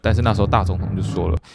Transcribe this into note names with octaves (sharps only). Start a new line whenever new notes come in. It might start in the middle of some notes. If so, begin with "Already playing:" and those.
F1 F2
D#1 G#2 D3
A#1 F2
G#2 D#3 G3
D#3 C#4
D#2 C#4